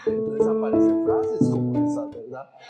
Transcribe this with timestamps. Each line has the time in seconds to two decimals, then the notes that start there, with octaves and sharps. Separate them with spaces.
0.07 A3
0.40 A3
0.73 E4
1.07 A4
1.41 B2
1.75 D4